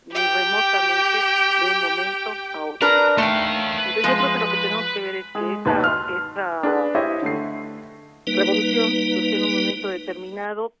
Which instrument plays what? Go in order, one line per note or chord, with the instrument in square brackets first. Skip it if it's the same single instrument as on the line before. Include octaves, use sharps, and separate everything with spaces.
[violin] G4 G5
[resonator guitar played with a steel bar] D4 A#4 B4 [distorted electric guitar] A#5
[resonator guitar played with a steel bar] A3 G5 [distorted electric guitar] D#4 F5
[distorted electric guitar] B4
[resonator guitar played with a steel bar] F3 G#3
[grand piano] G#3 G#4
D#2 B2 B4 A5
C6 F6
D4 G#4 B4
E4 G4 C5 C#5 D#5 E5
D3 A3 C7
[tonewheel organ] G3 A#3 D#4 B4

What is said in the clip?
ni remotamente de un momento a otro. Entonces yo creo que lo que tenemos que ver es que esa esa revolución surgió en un momento determinado